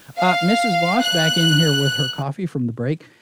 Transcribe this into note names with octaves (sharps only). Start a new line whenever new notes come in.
F5
F#6